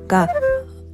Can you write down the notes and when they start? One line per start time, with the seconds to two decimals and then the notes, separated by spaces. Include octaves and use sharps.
0.20 E5
0.27 F5
0.34 D5
0.41 C5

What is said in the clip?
が、